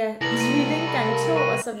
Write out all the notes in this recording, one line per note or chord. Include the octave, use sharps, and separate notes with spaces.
C2 E4 A4 B4 A#6 F#7
D#7
B5
G4 A#4 F5
B4 C#6 F#6 A#6 D#7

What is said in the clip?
ja, tvilling gang to, og så Ja.